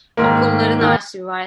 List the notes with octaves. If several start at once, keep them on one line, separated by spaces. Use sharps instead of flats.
G#2 D#3 A#3
D#3 A#3